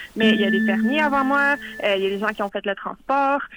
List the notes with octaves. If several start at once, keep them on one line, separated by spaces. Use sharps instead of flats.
A3 A6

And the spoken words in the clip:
mais il y a des fermiers avant moi, euh, il y a des gens qui ont fait le transport.